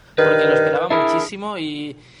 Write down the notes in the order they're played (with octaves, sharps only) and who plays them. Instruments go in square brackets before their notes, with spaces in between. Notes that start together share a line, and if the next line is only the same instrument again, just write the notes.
[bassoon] G2 [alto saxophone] D#3 [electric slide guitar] B4
[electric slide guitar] D4 G#4 A#4 [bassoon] E4